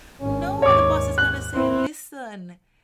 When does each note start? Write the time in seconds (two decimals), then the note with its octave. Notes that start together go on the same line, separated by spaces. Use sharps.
0.20 G#1 C#4
0.62 D#2 G#2 C#5 D6
1.18 F#6
1.54 C4 E4